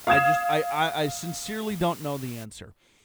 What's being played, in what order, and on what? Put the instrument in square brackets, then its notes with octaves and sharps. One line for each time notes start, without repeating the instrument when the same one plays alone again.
[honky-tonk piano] F5 D#6 G#6 E7